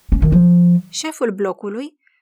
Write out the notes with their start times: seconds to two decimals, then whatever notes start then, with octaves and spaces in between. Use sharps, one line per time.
0.12 C#4
0.22 D#3
0.32 F3